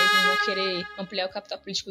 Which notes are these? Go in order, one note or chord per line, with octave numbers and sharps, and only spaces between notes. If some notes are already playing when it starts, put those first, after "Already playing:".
Already playing: G#4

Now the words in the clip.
Eles não vão querer ampliar o capital político